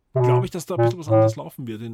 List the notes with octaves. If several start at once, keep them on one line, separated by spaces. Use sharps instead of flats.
C3
B2
A#2
A2